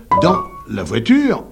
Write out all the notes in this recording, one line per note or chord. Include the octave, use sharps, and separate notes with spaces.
B5
D5
D#5
D6
C#6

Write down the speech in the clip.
dans la voiture